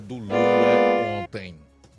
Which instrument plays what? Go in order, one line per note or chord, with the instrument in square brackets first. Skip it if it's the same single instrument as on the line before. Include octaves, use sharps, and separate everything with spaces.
[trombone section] G#3 A#3 B3 [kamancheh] F4 [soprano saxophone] D5